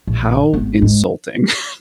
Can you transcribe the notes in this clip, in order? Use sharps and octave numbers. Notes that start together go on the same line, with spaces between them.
A#1
G#1 B3
G#2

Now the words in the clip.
how insulting.